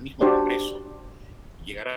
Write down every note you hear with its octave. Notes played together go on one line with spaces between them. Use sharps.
D4 F#4 G4 C5 D5